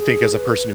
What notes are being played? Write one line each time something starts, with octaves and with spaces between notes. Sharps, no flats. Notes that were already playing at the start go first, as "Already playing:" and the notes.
Already playing: G#4
B4